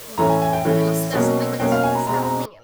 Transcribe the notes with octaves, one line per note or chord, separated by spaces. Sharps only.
A2 E3 A3 C#4 A#5
G#5
G#5
G5
A2 E3 A3 C#4
B2 F#3 A#3 C#4
B2 F#3 A#3 C#4 G5
F5
G#5
A#5
B2 G#3 C4 A#5
A#5